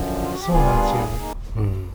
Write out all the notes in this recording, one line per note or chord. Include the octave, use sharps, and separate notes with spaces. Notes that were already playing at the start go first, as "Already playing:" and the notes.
Already playing: F#2 D3 F3
F4
F#4
G4
A#2 G3 B3 D4 F4 G#4
A#3 D#4